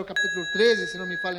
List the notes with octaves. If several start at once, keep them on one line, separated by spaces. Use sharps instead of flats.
G#6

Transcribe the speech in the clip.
o capítulo 13, se não me falha